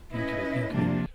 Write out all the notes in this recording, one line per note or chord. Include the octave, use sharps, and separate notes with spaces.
C#4 E4 B4 D#5
C3 F3 G3 A#3 D4 F4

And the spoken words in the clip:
increíble.